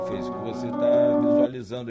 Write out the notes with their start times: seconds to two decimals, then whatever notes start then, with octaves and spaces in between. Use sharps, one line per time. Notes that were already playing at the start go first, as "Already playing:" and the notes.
Already playing: F#3 C#4 F#4
0.12 B2
0.32 B2
0.53 B2
0.73 D4
0.93 B2
1.14 D4